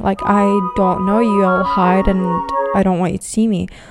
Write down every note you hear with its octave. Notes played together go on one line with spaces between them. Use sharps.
F#4 B5 D#6
B4
F#4
B4
F#4
C#5
F#4 B5 D#6
C#5 C#6 F6
C#4 B5 D#6
G#4 B4 A#5 C#6
C#4
G#4 B4
C#4
G#4 C#5